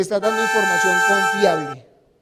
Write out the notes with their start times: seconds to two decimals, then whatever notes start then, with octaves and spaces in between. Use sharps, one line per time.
0.23 A4 G5